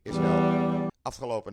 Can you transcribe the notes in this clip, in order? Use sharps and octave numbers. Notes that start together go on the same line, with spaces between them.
E2 G3